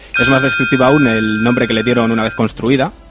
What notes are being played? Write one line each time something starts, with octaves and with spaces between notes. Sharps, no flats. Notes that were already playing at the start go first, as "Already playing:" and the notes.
F6 G6 D#7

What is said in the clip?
Es más descriptivo aún el nombre que le dieron una vez construida,